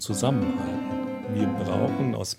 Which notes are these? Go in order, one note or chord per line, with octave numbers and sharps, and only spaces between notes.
D2 D3 G3 C4
B3 C#4
C4 D4
C4 D4
D#4
C4 D4
C4
C4
B3
G#2 F3 G#3 C4
C4
B3 C#4
E4 F#4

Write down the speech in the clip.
zusammenhalten. Wir brauchen aus